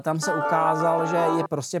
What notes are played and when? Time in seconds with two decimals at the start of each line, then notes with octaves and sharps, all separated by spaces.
0.22 D4
0.41 A4 D5 F5
0.60 D4
0.80 A4 D5 F5
0.98 C#4
1.17 E4 G4 D5